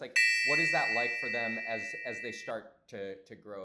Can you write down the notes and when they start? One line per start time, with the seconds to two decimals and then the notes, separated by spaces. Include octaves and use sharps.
0.16 A#6 B6 D7 E7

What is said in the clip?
Like what is that like for them as as they start to to grow?